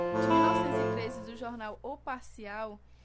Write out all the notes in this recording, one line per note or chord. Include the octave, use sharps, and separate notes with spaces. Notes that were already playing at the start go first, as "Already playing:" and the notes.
Already playing: F3
A2
E4
F3
A2